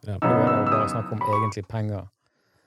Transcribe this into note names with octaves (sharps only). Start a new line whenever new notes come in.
F#2 C#3 E3 B3 D#4 E6
E6
E6
D#6
B5
C#6